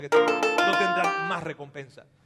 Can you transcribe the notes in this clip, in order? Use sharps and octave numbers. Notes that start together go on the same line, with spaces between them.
D3 F3 A#3 A#4
A4
A4
F4
F4
G4